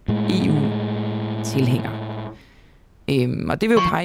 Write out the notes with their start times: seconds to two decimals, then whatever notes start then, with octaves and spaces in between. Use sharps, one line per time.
0.08 A2 G#3
3.77 F3 C#6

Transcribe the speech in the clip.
EU-tilhænger. Øhm, og det vil jo pege